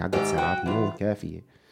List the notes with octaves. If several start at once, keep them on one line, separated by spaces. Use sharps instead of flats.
G#2 D#3 G4 D#5 E5
F#4 G5
E3 F4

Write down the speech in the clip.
عدد ساعات نوم كافية